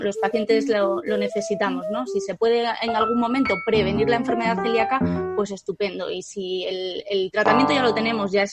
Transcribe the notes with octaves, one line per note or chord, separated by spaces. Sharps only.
A4
D#5
C#4
F4
B4
E5
C4
D#5
G4
F5
E6
C#7
D#2
C#3
C4
F4
F#3
G4
G5
F2
F#4
G2 D3